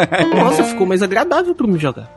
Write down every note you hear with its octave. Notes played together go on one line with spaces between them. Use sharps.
E4
F#3
F3
D#3
A#3